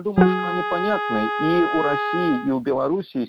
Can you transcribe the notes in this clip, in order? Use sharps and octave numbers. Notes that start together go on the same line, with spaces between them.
F#3 F#4 G#4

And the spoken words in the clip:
думаю, что они понятны и у России, и у Белоруссии